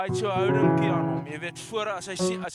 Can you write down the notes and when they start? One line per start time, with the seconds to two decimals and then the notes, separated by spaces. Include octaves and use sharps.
0.09 B2
0.36 B2
0.49 C#3
0.62 E3
2.19 F#3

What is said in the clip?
hy het so houdingkie aan hom. Jy weet voor as hy sien as